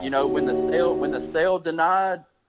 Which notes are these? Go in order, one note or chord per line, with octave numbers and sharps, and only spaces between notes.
D#2 A#3 D#4 F#4 G4 C#5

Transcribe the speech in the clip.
I, you know, when the sale when the sale denied,